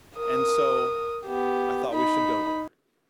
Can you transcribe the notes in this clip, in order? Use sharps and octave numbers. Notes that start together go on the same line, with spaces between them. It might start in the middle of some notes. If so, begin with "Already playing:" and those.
A#4 D#6
B3 G4
D#4 B5